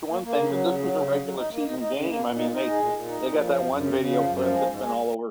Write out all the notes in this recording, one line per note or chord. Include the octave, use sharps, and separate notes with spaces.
A#3
A#3
C#3
F#3
C#3
F#3
C#3
F#3
F#3
D#4
A#3
D#4
D#4
C#3
A#3
A#2
D#4
D#4
G#3
A#2
A#2
D#4
A#2
F3
F#2
F#2
C#3
C#3
F3
F#2
F3
G#3
G#2
G#3